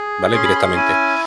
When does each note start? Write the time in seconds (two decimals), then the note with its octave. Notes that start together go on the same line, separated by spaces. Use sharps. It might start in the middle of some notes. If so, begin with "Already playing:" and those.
Already playing: G#4
0.33 C#4 C6
0.45 B5
0.56 C6
0.76 E4 G#5